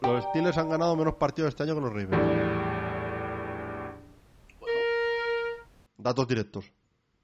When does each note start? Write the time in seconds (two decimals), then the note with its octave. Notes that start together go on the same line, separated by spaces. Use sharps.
0.04 G4 D5 G5 A#5
2.12 A#1 E2 A2 G3
4.68 A#4